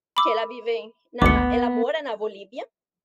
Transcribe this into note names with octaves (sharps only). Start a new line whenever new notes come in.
B5 D6 E6
G#1 D2 B3 D6 C#7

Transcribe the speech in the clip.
que ela vive, na, ela mora na Bolívia,